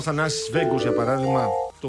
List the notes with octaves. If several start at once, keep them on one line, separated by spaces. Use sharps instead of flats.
A4
F4 F#4 A4 E5 G5
D4 D#4 F#4 A4 B4 D5
C5 G5
A#4 C5 F5 F#5 G#5 A5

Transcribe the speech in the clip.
Θανάσης Βέγκος, για παράδειγμα, το